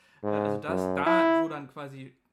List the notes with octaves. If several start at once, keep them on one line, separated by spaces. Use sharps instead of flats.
G#2
F#2
E4